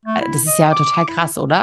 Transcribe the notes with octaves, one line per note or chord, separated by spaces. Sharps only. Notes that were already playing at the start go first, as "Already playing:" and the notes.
A3
E4
D#5
D6
E4